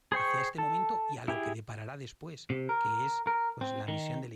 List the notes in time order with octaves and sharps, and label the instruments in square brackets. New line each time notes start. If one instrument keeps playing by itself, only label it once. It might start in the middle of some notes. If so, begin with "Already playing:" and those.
[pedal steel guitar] G#4 C5 G5 C#6
A4
E4 G4 G#4
[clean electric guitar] C3
A#4
A#4
C4
D#3